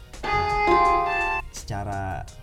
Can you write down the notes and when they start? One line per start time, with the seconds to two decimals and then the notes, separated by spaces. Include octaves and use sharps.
0.24 G#4 A5
0.67 F4 G4
1.07 A5